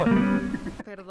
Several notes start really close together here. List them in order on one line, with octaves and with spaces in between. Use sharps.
A#3 G3 B3 C#4